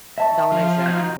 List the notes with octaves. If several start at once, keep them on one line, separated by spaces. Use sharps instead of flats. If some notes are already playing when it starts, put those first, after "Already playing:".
E5 A5 C#6
F3
D#4 F#4 G6